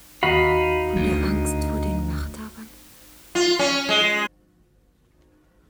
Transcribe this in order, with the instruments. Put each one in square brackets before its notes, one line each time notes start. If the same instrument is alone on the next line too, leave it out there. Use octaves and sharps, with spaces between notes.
[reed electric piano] D#2 F#4 [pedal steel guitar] D#4 F5 B5
[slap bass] D2
[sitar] F4
C#4
G#3